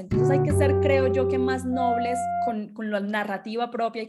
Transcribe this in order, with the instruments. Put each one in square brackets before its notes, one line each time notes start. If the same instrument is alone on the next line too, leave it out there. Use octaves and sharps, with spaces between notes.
[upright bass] A#2 D3 [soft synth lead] F#4
[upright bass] F#2 [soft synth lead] G4
[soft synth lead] F5